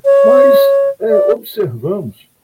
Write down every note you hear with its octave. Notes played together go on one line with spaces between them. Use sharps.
C#5
D5